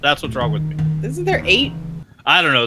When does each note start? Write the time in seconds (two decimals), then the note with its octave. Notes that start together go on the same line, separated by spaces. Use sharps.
0.24 D1
0.41 D#3
0.79 D#3
1.32 D#2
1.62 C#3 E3